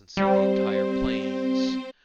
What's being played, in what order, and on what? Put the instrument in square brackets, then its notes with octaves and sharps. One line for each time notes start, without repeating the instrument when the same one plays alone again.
[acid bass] G3 [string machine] C4 C5